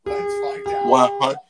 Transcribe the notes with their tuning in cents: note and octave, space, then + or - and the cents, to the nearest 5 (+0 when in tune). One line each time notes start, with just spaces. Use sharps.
G#4 -40
G4 +40